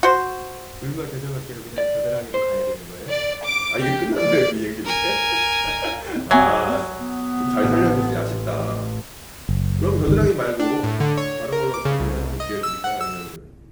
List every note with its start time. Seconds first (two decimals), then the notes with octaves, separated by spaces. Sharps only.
0.03 F#4 C5
1.78 D5
2.34 C5
3.07 D5
3.44 D6
3.81 G4
4.16 D5
4.85 A#4 G#5
6.31 F#3 G#5
7.00 B3
7.63 A1
9.49 F#1
10.07 G1 C#2 D#3
10.59 D4
10.84 A2
11.00 D3
11.17 C#5
11.52 A#4
11.74 D6
11.85 C#3
12.00 C2
12.40 D#5
12.63 E6
12.84 F#5
13.01 E6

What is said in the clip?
울며 겨자먹기로 그냥 겨드랑이로 가야 되는 거예요? 아, 이게 끝난 거예요, 이 얘기 이렇게? 아, 좀잘 살려주지, 아쉽다. 그럼 겨드랑이 말고, 다른 걸로 다시 한번 기회 드릴까요? 아니면